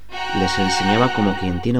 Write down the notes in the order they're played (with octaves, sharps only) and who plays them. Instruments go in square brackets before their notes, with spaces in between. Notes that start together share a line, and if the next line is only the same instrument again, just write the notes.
[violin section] F#4 G5 A#5 F#6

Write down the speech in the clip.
les enseñaba como quien tiene